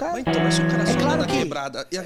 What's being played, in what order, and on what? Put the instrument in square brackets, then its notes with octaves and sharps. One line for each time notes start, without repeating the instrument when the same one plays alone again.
[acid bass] E3 [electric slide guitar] F#3 E4 F#5
[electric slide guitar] G2 B3
C4 G4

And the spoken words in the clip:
Mas então, mas se o cara É só claro anda na que- quebrada e às